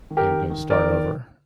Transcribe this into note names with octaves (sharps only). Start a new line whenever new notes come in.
D#3
G4 A#4
D#3
D#3
D#3 A#4 D5
D#3